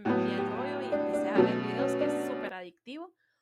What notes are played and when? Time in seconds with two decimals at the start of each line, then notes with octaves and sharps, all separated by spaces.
0.05 A2 F#3 B3 F#4
0.38 G4
0.92 D4
1.14 D4
1.35 B2 F#3 A3 C#4
1.78 C#4
2.01 D4